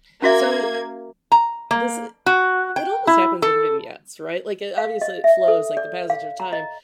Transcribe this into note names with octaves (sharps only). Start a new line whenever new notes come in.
A#3 C#4 F#4 E5 G#6
A#5
A#3
F#4
G5
E4
A4
F5
D#5
E5
A4
D5
F5
A#5
D#5